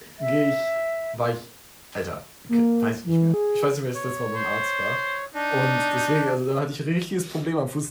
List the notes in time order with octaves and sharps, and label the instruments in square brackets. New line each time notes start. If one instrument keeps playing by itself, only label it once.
[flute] E5
[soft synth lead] A#3
E3
G#4
[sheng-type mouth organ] C#5
[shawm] C5
[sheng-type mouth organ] D4 [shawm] D#4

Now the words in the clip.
gehe ich, war ich, Alter, weiß ich nicht mehr. Ich weiß nicht mehr, dass ich das letzte Mal beim Arzt war. Und deswegen, also da hatte ich ein richtiges Problem am Fuß.